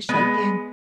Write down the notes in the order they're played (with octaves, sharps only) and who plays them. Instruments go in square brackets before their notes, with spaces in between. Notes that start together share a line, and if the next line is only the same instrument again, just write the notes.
[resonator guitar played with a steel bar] G#3 B3